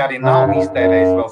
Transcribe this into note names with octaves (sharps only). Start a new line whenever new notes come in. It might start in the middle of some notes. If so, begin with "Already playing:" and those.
C3
G2
F#2
F#2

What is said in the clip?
arī nav iztērējuši vēl